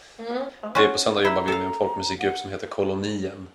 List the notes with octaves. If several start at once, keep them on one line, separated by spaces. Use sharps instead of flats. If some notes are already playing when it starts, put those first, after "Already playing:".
C#4 F4 F#4
E4 A#5
A4 F5
F#5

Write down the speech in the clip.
Mm, ja. Det är på söndag jobbar vi med en folkmusikgrupp som heter Kolonien.